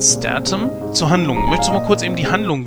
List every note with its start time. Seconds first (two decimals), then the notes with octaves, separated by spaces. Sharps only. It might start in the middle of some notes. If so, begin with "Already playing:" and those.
Already playing: C2 G#3 C4 C5
0.09 A#2
0.28 C4
0.46 C2
0.62 G#2 D#5
0.81 G#2
0.99 C4
1.16 F3
1.34 G#2 A#5
1.48 G#2 G#5
1.59 F5
1.70 A#2 D#5
1.89 A#2
2.07 C4
2.25 G#3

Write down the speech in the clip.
Statham. Zur Handlung. Möchtest du mal kurz eben die Handlung